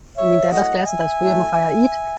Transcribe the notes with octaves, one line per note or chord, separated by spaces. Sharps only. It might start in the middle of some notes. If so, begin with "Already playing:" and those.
C#5 E5
A2 F#3 A3 D#5 F#5
E5 G#5
A2 F#3 A3